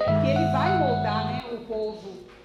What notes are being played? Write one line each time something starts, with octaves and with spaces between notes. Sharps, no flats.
D#5
G2 D#3 G#3 E5
F#5
F#5